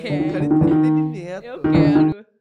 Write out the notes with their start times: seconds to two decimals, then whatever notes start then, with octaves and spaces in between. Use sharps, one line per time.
0.10 D3
0.20 D#3
0.30 D#3
0.40 D3
0.51 D#3
0.61 D3 E3
0.71 D#3
1.64 D#3
1.74 D3 E3
1.85 D3
1.95 D#3